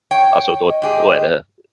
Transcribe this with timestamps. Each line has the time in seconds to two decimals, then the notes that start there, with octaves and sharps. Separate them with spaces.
0.11 C#5 G5
0.68 D#5
0.82 G#2 G4 G#4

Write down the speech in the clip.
Altså da, da er det